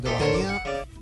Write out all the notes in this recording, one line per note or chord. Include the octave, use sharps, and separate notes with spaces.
A3 C4 D#4 G4 A4
D3 A#4 C5 C#5 A5
D6
F#5
C#3 D5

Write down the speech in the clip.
de Barranquilla.